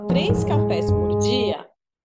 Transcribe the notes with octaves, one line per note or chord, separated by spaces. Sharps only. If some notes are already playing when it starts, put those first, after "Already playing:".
Already playing: G#3
F#3
A2
G#2